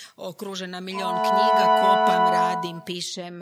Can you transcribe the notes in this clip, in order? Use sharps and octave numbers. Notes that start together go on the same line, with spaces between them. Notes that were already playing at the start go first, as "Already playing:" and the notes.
A3 F#5 B5